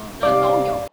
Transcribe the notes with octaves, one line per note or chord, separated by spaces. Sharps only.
C3 G3 D#4 D5 F5